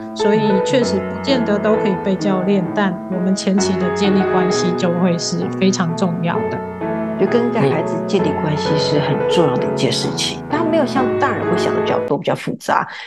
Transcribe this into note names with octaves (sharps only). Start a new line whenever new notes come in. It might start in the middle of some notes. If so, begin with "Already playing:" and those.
Already playing: A2
A4
G#3
A4
B4
F#2
E3 A3
B4
E2 A4
D#3 G#3
A2
G#3
F#2 F#4
G#4
D#3 G#3 F#4
F#4
G#4
B2 G#4
G#3
B2
A3
F#2 A4
E3 A3
B2 G#4
F#3 A3
F#2 A4
A4
C#3 G#3 B4
E2 A4
B4
A4
C#3 F#3 A3
E2
B2 A3
G#2 F#4
E3 A3 G#4
F#4
G#4
A4
B4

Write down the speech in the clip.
所以确实不见得都可以被教练，但我们前期的建立关系就会是非常重要的。就跟个孩子建立关系是很重要的一件事情。他没有像大人会想的比较多、比较复杂，